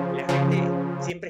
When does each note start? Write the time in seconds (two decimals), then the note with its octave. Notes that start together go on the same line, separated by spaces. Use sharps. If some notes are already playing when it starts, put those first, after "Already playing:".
Already playing: C#3 F3
0.29 C#3 F3